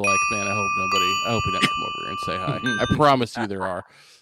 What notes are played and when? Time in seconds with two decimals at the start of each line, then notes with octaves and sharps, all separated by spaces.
0.04 D6 D#7
0.92 D6 F#7
2.66 G6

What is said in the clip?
like, man, I hope nobody, I hope he doesn't come over here and say hi. I promise you there are.